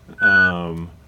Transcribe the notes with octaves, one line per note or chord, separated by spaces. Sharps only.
F#6